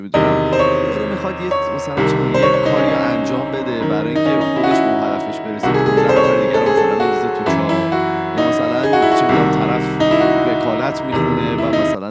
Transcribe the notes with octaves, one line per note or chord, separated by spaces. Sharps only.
E2 C3 D#3 D#5
C5
C#5
C#5
C2 C3 D#3
C5
C#5
C#5
D#4
C#4
C#4
F#2 D#3
D#4
C#4
D#4
E4
F#4
E4
C2 C3 D#3 F#4
G#4
G#4
A4
C5
C#5
C5
A4
G#4
A4
F#4
F#2 E3 E4
E4
F#4
D#4
G#4
F#4
E4
F#4
C2 C3 D#3
D#4
E4
F#4
E2 C3 D#3
E4
D#4